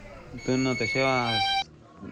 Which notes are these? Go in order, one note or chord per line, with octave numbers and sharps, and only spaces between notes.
C#7
G5